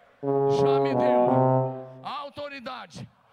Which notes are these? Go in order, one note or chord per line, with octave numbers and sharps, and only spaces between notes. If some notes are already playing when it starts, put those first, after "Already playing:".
C#3
C#3
B2
C3